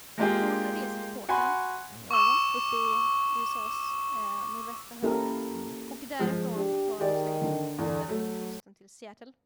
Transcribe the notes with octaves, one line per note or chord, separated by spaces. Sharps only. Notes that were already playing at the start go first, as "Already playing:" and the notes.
G#3 A#3 F4 G4 G#4
F#4 F#5 G#5 B5 C6
C#6 D6 E6 E7
A#3 C#4 E4 G4 A4 A#4
F3 G#3
D4 G4
D#3 G4 G#4 D5
D3
E2 D3
F#3 A3